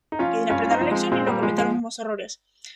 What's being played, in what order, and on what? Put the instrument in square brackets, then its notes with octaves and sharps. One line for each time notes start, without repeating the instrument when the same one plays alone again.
[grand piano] D#4
F3 C#4 F4
G2 C#4 F4
F4
C4 D#4
F3
G#3 C4
A#2 G#3 C4
G3 A#3
F3 G#3
G#3